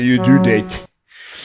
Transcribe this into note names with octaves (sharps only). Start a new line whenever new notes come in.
F#3